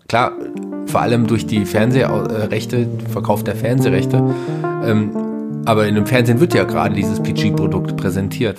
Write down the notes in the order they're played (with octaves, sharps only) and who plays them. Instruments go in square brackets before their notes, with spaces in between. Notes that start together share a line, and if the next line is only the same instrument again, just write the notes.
[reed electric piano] F4
D4
G3
D4
D#3
D4
A3
F2
F4
A3
D3
F4
A#3
G3
A#2
A#2
A2
A3
A3
A2
C3
C3
D4
C3
F4
D#3
F4
D4
A3
A3
D4
D3
A#2
D#4
D#4
A#2
F4
F4
A3
D#3
A3
D#3
D#3
D#3
G3
C4
G2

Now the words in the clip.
Klar, vor allem durch die Fernsehrechte, Verkauf der Fernsehrechte. Ähm, aber in dem Fernsehen wird ja gerade dieses PG-Produkt präsentiert.